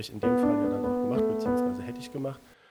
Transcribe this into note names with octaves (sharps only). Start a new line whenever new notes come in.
B3
D4
B3
B3
A3
B3